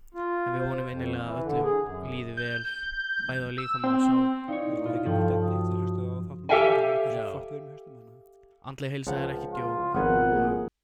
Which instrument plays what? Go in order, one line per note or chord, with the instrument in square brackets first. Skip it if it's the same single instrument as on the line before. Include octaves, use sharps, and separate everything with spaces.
[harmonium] F4
C5
F2
E3
D3
G#4
F#2
[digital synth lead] G6
E6
C4
[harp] D#4 C#5 [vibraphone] E4 D5 F5
[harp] F4
[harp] G2 F3 [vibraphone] A4 G5 A5
[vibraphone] F#4 D#6
[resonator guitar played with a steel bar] G4 A4 E5 F5 G5 G#5
[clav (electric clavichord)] C#2 F3 F#5
[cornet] F4
[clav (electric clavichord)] G#1 B3 G#5 [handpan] F3 G#3 A#4 [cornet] F#5
[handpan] A#3 G#4